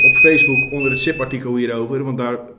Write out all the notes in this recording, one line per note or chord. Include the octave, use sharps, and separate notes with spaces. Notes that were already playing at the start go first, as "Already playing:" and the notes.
Already playing: D#7
E7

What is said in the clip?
op Facebook onder het SIP-artikel hierover, want daar